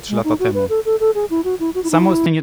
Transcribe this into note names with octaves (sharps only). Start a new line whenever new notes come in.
G#3
D#4
F#4
B4
A4
A4
A4
G#4
E4
F#4
E4
F#4
E4
D#4
E4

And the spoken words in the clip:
3 lata temu. Samo istnienie